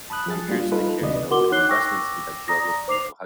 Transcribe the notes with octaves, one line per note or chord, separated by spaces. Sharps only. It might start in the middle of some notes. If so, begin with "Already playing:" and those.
A5 B5 D#6 F#6
F3 G#4 A6
G3 A#3 D4 F4
D#4 F4 A4 B4
D2 C3 B4 D5 D#5
F#4 A#4 F#5 C6 D6 G7
D#4 C#5 D6 F#6 C7 G7
G5 C#6 D6 E6 A#6
D5 A#5 D#6 A#6
C5 D6 C7 F7